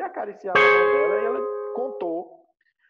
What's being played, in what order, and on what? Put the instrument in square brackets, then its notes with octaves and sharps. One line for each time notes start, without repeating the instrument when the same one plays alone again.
[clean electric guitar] G#4 C5 C#5